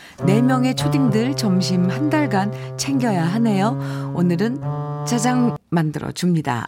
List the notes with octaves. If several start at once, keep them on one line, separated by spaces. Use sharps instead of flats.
C#3
D3
C3
C#3
D3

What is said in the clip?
4명의 초딩들 점심 한 달간 챙겨야 하네요. 오늘은 짜장 만들어 줍니다.